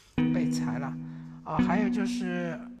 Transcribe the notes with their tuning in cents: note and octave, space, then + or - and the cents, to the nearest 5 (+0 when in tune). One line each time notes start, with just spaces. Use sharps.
D#3 +30 B3 +0
F#3 +0 B3 -30